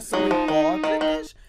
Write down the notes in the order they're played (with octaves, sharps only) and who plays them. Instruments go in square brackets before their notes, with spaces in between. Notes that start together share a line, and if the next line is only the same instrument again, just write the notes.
[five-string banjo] F#3 [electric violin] D#4
[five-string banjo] F3
D#3
D#3
D#3